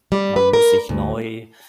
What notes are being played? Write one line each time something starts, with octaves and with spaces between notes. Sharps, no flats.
G3
B4
A#4
D2